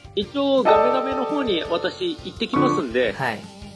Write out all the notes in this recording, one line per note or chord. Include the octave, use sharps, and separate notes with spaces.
A4 D5 D#5 G5 A5
D3 F3 C#6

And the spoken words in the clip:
一応ガメガメの方に私行ってきますんで、はい。